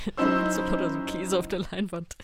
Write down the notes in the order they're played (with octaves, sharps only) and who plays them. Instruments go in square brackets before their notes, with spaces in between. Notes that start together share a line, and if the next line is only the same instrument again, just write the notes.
[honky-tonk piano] F#3 C#4 D#4 E4 C5 E6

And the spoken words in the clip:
So lauter so Käse auf der Leinwand.